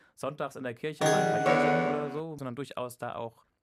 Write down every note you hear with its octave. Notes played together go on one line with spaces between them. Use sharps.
D#3 G3 G#4 F#5
E2 D3 C#5